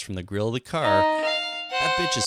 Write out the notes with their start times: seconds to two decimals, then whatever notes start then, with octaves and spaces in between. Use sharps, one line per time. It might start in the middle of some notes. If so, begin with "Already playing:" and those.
0.82 D#4
1.24 F5
1.71 C5 F#5